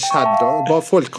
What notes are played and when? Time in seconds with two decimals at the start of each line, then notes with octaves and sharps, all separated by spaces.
0.03 G5
0.11 C#6
0.18 E5
0.25 A5
0.33 F5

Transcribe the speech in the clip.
skjedd? Bare folk